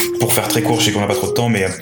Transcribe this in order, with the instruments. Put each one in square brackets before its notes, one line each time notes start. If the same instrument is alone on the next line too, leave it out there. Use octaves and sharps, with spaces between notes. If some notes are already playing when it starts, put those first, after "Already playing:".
Already playing: [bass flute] F4
D#4
F#4
G#4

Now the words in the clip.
pour faire très court, je sais qu'on n'a pas trop de temps, mais